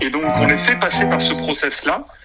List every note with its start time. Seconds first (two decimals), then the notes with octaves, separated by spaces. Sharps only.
0.23 F3 D#5 F#5 A5
0.93 E2 F#5 G5 A#5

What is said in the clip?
Et donc on les fait passer par ce process là